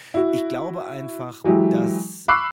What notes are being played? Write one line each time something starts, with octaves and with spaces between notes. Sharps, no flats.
E4 F#4
E3 F#3 G#3 E4 G4
B5 C#6 D6 E6 F#6 C7